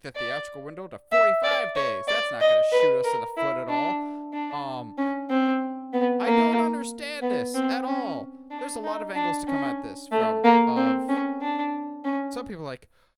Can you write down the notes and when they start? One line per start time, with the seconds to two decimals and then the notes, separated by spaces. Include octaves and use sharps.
0.16 D5
1.12 E5
1.44 D5
1.76 C#5
2.08 D5
2.41 D#5
2.72 B4
3.04 A#4
3.37 E4
3.69 D4
4.33 D4
4.98 C#4
5.30 C4
5.93 B3
6.26 A#3
7.22 B3
7.54 C4
7.88 C#4
8.51 D4
8.84 D#4
9.15 D4
9.48 C#4
10.12 A3
10.44 A#3
10.76 C4
11.09 C#4
11.41 D4
12.05 C#4